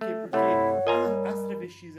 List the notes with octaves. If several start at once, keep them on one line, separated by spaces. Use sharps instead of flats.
A3
C3 A3 E4 C#5 F#5
F4 A#4 D#5 G#5 A#5
G3